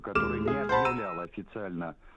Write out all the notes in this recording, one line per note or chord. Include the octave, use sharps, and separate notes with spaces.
D#2 G#3 D6 F6 E7
G#3 G#4
C5 F#5 A5 B5
A#5 E6 D#7